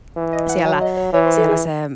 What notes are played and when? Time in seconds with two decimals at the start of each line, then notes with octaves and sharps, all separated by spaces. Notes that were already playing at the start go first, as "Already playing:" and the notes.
0.17 E3
0.33 D#5
0.49 F#5
0.65 F#3 G#5
0.81 D#5
0.97 C#5
1.13 E3 C#5
1.26 C5
1.37 A4
1.49 G#4